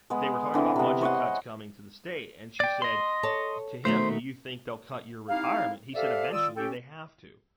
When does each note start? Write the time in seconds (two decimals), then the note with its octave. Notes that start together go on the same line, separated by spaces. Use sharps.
0.10 G#3 B3
0.54 D3 E3 C4
0.76 C3 B3
1.01 C5 C#5 D#5 F#5
2.60 D5 G5
2.82 D#5 C6
3.23 A4 C#5 A5
3.85 B2 D#3 A3 C5
5.29 C4 D#4 E4 G4 F5
5.95 G4 A4 C5 D5 E5 F5
6.33 D#3 F4 D5 D#6 E6
6.57 C#4 G4 A4 G5